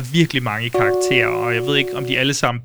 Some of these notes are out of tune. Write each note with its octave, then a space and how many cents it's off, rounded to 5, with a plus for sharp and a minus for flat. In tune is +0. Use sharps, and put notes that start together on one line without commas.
F#4 -20 D5 -30